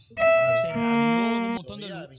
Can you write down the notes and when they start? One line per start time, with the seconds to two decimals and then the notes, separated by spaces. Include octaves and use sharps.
0.19 E5
0.74 A#3